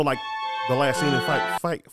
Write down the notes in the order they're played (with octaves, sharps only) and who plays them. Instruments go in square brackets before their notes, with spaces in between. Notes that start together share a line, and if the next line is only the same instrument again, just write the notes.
[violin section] A5 C#6
[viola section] C5
[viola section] F3 A4 [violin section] F#5 C#6 F#6
[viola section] E5 G5 [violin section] A5 B5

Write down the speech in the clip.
like the last scene in Fight Fight